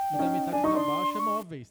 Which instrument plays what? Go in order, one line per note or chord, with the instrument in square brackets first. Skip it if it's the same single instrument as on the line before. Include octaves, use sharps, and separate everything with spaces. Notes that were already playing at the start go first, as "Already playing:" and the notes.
Already playing: [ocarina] G5
[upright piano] D4
C#4 D#4
[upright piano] D4 [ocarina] G#5
[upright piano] D#4 [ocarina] C#6
[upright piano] D4 [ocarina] C6
[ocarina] C6
C#6